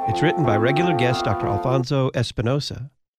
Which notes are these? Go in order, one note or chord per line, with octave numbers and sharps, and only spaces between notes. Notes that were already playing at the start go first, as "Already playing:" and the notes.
Already playing: A3 C4 F5 G5 A5
F3
A3 C4
F3 G5
B3 F4 F5
F3